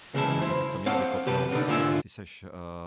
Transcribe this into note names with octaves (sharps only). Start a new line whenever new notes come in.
C2 C#3 E3 G#3 E4 A5
E4 C5
C4 C#5 F5 F#5 A5
C2 C3 G4 B4 A5
B2 D3 D4 D#4
G#2 D3 F4 G#4 E5 G#5